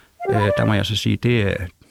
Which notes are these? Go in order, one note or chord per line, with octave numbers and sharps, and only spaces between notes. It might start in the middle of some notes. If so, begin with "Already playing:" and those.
F5
G4
F4
B5
D5